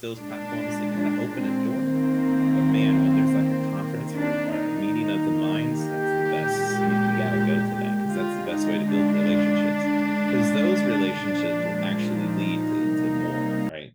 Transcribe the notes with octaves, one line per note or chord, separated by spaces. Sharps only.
A#2 G#3 D4
D4
C4
D#3 A#3 C4
D#3 A#3
D4
D#4
D#3 A#3
G4
A#2 G#3
D3 G#3 F4
D#4
D4
D3 G#3
A#2 F3 G#3
D#4
C3 G3 A#3